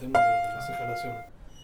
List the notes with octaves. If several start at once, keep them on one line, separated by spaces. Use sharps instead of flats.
F5